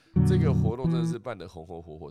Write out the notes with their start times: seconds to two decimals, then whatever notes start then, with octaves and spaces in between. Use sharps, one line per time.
0.16 F2 A#2 D3 F#3
0.84 E3